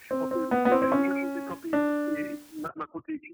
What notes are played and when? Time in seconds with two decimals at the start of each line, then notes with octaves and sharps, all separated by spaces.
0.11 C4
0.31 C4
0.51 B3
0.65 B3
0.72 C4
0.82 C4
0.92 C#4
1.73 D4